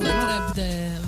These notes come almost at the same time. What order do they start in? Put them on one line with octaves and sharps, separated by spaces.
G#4 E5 B4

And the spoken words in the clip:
vă nu- întreb de